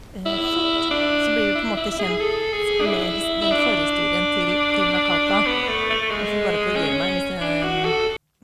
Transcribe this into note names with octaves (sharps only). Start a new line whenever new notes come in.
E4
D4
E4
E4
G#4
A4
G#4
D4
E4
E4
D4
B3
A3
A3
A3
G#3
C#4
D4
F#4
A4